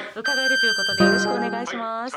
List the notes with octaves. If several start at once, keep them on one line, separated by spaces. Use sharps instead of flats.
G6
G3 F4 D#5
G#4